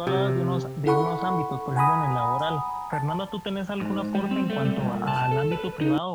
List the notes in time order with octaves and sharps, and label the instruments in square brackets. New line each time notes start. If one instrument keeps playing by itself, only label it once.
[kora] C3
[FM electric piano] E4 A4 F#5 B5 C#6
F#5 G#5 A#5 B5 D#6
A5
[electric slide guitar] G#2
G3
C4
A3
G3
A#2
A5
A4
B4
D#4